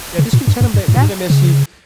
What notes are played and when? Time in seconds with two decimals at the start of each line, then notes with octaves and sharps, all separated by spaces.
0.19 C#3
0.33 A#2
0.47 G2
0.61 G2
0.74 G2
0.88 G#2
0.97 A#2
1.03 G#2
1.30 C#3